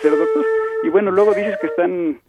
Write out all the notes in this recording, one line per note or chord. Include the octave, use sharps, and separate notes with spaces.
A4
D#5
D#5
D5
A#4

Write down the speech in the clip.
ser doctor. Y bueno luego dices que están